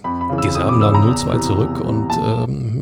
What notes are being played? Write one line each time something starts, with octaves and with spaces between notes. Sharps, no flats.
F2 B5
B5
C#3 E3
E6
F2 D#6
D6
C#3 E3 E6
A#5
E2
C3 E3
E2
C3 E3
A#2 A5